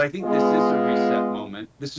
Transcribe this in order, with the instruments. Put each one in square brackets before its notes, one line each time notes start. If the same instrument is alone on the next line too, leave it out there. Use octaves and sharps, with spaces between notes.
[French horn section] G#3 B3 F4